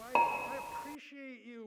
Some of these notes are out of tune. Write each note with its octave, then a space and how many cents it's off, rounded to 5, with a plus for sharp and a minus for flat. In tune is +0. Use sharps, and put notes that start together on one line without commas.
A#5 +10